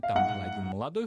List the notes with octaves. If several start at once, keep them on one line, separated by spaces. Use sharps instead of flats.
F5
G#2 F#5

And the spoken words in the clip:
там был один молодой